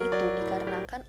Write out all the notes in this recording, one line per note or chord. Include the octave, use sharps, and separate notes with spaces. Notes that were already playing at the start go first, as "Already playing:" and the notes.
Already playing: F#3 A#4
F#3 D5
A2
F#3 G4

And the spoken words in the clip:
itu dikarenakan